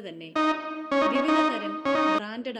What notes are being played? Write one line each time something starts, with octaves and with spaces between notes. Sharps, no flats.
D#4
C#4
D#4
C#4
D#4
C#4
D#4